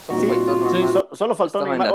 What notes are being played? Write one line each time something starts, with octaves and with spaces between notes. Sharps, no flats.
A#2 G3 C4 D#4 F#4
F4
F4
F#4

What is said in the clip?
Solo sí, faltó sí, Neymar. so- solo faltó Estaba en Neymar.